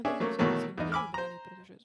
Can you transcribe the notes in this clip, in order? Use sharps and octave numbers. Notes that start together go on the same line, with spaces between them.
C#4 D4 G#4 E5 G#5
F#3 A3 A#3 C#4
B2 D#3 E3 F#3 A3 A#3
E2 D#4
G#5 B5 D6 E6 F6
C5 A#5